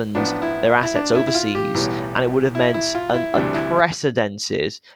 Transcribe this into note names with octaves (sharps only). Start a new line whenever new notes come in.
A1 A2 F3 B3 D4
E4
E4
D4
E4
E4
F4
G4
B1 A2 E3 G3 B3
E4
E4
F4
E4
D2 C3 E3 G3 D4
E4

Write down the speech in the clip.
and their assets overseas, and it would have meant an unprecedented